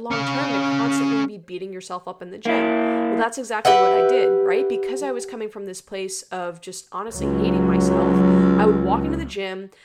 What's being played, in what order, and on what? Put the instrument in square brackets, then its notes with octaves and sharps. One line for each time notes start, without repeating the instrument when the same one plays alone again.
[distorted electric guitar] C#4 F5
[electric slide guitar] A#3 E4
[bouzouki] G4 B4 E5 F#5
[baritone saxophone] C#2 [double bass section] F#3